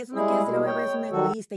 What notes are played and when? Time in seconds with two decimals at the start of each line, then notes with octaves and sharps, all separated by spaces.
0.14 G3 G#3 E4 G#4
0.45 B2
0.67 C#5 G5
1.12 D#3 F#3 F#4 A4